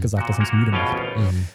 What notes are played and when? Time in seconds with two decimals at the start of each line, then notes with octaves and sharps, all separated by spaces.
0.17 A#2 F#4
0.40 A#3 F#4 A#4
0.72 G#1 B2 C#4 F4 F5 G5
0.92 A1